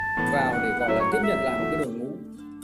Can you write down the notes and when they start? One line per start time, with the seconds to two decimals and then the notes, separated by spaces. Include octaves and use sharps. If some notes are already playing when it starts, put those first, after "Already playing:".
Already playing: A5
0.17 A2 E3 B3
0.52 F#5
0.80 F#5
0.88 A2 F#3 C#4 E5
1.00 C#5
1.12 F#5
1.24 E5
1.59 E3 A3 F#4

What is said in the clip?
vào để, gọi là, tiếp nhận lại một cái đội ngũ.